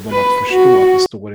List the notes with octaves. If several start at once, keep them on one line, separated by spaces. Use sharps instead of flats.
B4
F#4